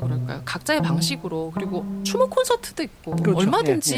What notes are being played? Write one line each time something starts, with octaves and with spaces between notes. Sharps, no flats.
B2
E3
G3
E3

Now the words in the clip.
그럴까요? 각자의 방식으로 그리고 추모 콘서트도 있고 그렇죠. 얼마든지